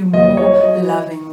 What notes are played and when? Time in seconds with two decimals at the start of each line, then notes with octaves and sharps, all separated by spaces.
0.13 D#2 D#5
0.37 C#5
0.60 F#3 D#5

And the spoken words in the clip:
more loving